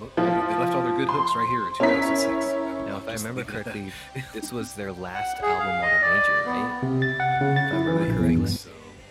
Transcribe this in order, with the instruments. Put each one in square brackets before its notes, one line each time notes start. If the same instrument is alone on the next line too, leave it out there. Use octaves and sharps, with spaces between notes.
[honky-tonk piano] F3 F4
C6
C#4 E4 A#4 C#5 B6
[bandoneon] F#5
G#4
F5
D#5
D5
B3
[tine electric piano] C3
A6
F#5
C#3
A6
E4
E3
A#1
E2
G2